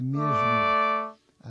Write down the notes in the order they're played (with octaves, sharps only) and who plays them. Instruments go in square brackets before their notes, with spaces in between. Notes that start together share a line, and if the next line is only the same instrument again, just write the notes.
[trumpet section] A3 D5 D6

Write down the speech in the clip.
mesmo a